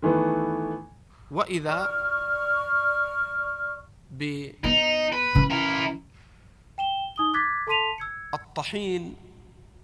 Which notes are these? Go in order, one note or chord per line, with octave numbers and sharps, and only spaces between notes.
D#3 E3 A3 B3
D5 C#6 F6
B3 D#4
B4
E3 C#4
E4 A#4
G5 E7 G7
D#4 D#6 G7
D6 F#6 G#6 A6 B6
A4 A5 C6 B6 D#7 F7
E6 G#6 C#7